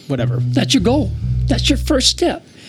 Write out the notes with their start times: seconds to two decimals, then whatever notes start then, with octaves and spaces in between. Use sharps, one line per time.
0.19 B2
0.79 D1
1.22 B1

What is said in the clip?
Whatever. That's your goal. That's your first step.